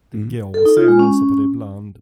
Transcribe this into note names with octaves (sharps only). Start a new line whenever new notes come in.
A4
D#4
F4
G#3
C#4